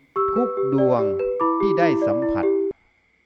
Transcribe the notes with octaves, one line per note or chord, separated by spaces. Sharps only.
G4 C#6 E6
B4
G4
D5
G4
B4
E4 B5 D6
G4
E4
D5
E4
G4